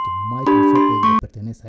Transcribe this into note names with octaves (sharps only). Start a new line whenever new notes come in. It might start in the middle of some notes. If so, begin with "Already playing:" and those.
Already playing: C6
D4 G4 B5
C6
A3 C#6